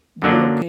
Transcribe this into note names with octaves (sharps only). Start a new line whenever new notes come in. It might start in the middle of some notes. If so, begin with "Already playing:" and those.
F#2 D3 F#3 A#3 D4